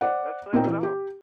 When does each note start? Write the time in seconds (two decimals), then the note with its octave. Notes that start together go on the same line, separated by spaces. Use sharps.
0.01 C5 D5 F#5
0.53 A#2 C4 D#4 A#4 G5
0.67 E3
0.83 G4